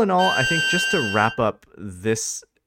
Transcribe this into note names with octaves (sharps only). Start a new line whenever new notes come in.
G6 F7